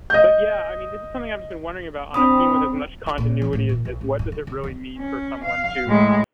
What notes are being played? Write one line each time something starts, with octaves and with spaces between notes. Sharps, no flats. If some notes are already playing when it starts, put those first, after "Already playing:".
D#5 G6
C4 D4 B5 D#6
E4
A#2
E3
A2
A#2
B1
A2
G2
C#3
C#3
D#2
C#4
F5
A2 G#3